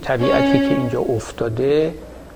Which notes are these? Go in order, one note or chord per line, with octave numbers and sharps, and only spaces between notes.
C#4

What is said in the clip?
طبیعتی که اینجا افتاده